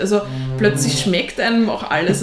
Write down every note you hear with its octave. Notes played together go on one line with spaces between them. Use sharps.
C3
D3